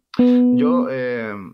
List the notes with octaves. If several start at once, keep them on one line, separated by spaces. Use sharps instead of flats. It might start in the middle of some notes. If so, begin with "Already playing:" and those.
B3